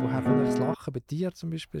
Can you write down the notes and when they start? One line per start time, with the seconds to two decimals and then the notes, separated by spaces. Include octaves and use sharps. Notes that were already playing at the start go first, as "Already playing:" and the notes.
Already playing: C2
0.25 B2 G#3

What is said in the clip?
Woher Mhm. kommt eigentlich das Lachen bei dir zum Beispiel?